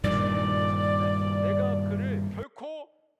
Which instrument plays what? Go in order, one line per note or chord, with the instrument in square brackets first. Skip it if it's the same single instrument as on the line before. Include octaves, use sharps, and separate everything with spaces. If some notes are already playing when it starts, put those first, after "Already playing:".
[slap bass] G2 A#2 D#3 [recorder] D5